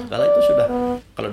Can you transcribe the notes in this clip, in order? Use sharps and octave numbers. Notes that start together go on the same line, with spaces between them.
D5
B3